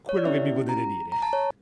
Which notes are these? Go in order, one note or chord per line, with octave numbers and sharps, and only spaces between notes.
C#5
D5
C#4 E4 G4 E5
A#5
A#5
A5
C#5